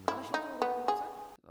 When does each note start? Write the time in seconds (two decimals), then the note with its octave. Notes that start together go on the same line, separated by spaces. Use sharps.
0.08 E4
0.34 D#4
0.62 B3
0.88 G#4